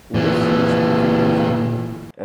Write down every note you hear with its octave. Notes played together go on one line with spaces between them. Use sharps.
A#2 E3